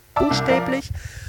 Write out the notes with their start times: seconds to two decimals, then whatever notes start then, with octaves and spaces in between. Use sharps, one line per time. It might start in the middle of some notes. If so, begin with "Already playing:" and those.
0.16 D5 E5 A5 D6 E6
0.31 C2
0.49 F3 A#4 D5 F5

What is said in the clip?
buchstäblich.